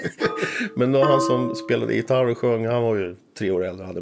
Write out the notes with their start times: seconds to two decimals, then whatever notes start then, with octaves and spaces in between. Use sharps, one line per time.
0.20 D#4 A4 D#6
1.02 E4 C#5 C6 D#6